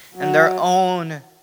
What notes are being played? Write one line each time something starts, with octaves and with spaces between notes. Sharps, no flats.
F#3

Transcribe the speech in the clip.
and their own